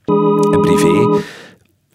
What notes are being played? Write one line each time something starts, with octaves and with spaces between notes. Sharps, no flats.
E3 G#3 D4 G#4 B5 D#6